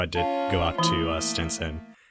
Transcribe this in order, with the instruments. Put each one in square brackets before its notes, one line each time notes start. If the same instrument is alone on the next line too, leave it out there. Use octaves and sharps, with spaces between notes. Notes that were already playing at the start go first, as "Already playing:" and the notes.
[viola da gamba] C#4 F4 [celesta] C#5 F5 A5
[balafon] E3 [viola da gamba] A3 A#3 [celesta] E4 D#6 G7